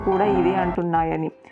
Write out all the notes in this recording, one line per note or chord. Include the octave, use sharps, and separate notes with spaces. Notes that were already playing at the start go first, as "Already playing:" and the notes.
Already playing: G1
G5
F2 C3
F5
E5